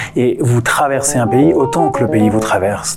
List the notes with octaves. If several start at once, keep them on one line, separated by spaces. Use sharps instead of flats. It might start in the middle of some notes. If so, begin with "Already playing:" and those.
C#3
D3
G4
E2
A#4
G4
C#4
D#3
B3
A2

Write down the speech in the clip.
et vous traversez un pays autant que le pays vous traverse.